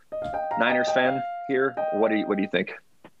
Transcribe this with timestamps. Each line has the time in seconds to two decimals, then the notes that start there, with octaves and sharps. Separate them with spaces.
0.12 D#5
0.22 F5
0.33 D#5 G5
0.51 F5 A#5
0.70 D#5 G5
0.87 D#5 G5
1.05 F5
1.77 D#5 G5